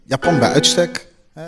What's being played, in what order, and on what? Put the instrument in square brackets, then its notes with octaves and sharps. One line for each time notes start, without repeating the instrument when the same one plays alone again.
[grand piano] E3 F3 B3 G4 G#4 F#6